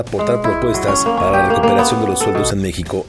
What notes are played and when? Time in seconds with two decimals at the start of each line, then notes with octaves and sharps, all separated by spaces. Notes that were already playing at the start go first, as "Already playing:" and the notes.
0.19 G#3
0.45 E4
0.74 F#3
0.88 C#4
1.06 A#3
1.17 C#4
1.33 G4
1.50 A#3
1.63 A#3
1.79 B3
2.20 A4
2.35 B2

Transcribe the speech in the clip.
aportar propuestas para la recuperación de los sueldos en México.